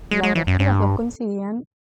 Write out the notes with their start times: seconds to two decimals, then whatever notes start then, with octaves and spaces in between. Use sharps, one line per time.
0.11 G#3
0.23 G#3
0.35 E3
0.47 F#2
0.59 G2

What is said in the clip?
Y la verdad es que los dos coincidían